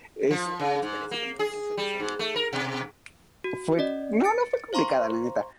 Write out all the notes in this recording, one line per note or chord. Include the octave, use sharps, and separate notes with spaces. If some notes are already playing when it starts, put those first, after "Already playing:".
F3
C#3
G#2
A#3
G#4
G3
G#2
A3
A#4
B2
F#4
C#4 D5 D#5
A6 C#7 D7
C5 F5 A#5 C6 C#6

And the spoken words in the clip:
Es- tu- en tu experiencia personal, cómo fue tu salida? Fue, no, no fue complicada, la neta.